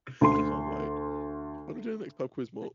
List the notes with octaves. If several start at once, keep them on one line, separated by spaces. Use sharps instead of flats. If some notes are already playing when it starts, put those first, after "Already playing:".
D2 C6